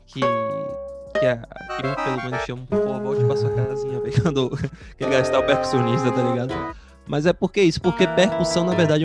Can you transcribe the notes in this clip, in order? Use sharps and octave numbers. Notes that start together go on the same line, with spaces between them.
C#5
D#5
G5
F#4 D#5 G5 E6 F#6
C5 C#5 E5 F5 C6
C#4 D#4 G5 B5 D#6 E6
F5 G5 C#6
A4 A#4 D5 E5 G5 G#5
G#3 G#4
F2 C3 D4 D#5
C4
G#4 C5
E2 D3 E4 B4 D#5
A#3
E3
E4
E4
G#2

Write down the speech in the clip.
Que que é, eu pelo menos chamo, pô, volte pra sua casinha, velho, quando quer gastar o percussionista, tá ligado? Mas é porque isso, porque percussão, na verdade,